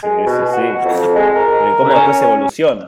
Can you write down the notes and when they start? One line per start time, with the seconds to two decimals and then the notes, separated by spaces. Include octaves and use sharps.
0.03 G#3
0.26 B2
0.53 F#4
0.85 F2
1.16 G#3
1.36 A#4
1.92 C#4
2.24 C#4